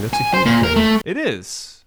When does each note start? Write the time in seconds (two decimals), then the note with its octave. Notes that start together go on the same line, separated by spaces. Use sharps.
0.13 G#5
0.34 C5
0.46 A#2
0.63 A#4
0.76 A3